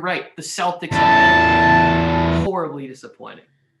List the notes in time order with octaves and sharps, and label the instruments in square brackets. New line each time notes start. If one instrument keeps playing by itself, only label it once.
[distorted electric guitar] E2 A4 [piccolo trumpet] A5